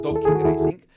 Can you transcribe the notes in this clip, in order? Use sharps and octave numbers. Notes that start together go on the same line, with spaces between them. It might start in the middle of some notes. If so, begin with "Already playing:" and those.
Already playing: E4 G#4
D#2 A4
D#3 G#4
F#4
D#2 E4